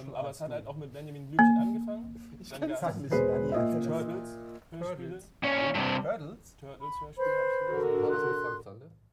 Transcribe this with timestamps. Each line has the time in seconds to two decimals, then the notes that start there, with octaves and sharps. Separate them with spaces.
1.39 A#3
3.12 E1 G#3 B4 C5 C7
3.52 A#2 D#5 E5
5.43 A#2 C#4
5.75 G2 C3
6.80 B5
7.18 B4 C5 B5
7.66 D3 F#4 A#4
8.11 C6 F#6